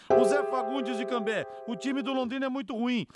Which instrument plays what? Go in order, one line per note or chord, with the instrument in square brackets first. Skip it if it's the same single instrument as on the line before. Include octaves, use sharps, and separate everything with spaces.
[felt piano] G4 G#4 C5 E5 G5